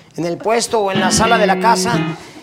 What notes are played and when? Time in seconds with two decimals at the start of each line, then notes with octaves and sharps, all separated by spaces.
0.95 G#3 A3 C4 E4 F#4
1.24 F#3 F#4 B4 F5
1.93 E3 D#4 F4 G#4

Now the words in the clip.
en el puesto o en la sala de la casa